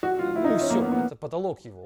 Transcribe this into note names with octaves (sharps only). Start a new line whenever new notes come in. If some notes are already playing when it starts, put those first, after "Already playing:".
F#4
F4
E4
D#4
C#4
A#3
B3
B3